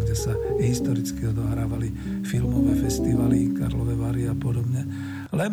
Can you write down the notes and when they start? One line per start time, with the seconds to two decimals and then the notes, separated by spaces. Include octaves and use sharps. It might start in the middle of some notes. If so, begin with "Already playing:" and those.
Already playing: C#2 A#4
0.19 C#2 G#4
0.35 A#4
0.45 G4
0.50 B2 G#4
0.65 B3
0.80 G3 C#4
1.12 C#2
1.43 C#2 D#4
1.74 B2
2.05 G3
2.37 C#2
2.44 B3
2.56 C#4
2.69 C#2 D#4
2.84 G4
2.99 B2 E4
3.15 D#4
3.30 G3 C#4
3.62 C#2
3.92 C#2
4.24 C#3
4.55 G2
4.87 G2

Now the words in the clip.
kde sa historicky odohrávali filmové festivaly, Karlové Vary a podobne. Len